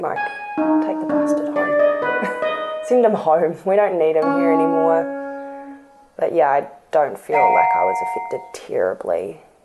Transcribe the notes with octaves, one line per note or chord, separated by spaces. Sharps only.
G#5
D#4
D4
D5
D#5
B4
D#5
C#4
F5 F#5 A#5 C7 D7